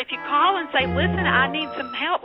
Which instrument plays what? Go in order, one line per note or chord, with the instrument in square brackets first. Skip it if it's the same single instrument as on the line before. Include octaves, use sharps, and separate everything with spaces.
[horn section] E3 D4 E4
[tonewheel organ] F2 F3 [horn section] G#4
[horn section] F#2 A#2 A#3 [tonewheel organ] D5
[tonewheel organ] E6